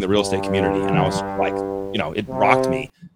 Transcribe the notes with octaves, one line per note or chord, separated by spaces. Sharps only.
G2
C3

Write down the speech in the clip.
the real estate community. And I was like, you know, it rocked me.